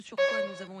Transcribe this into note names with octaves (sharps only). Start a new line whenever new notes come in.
C#5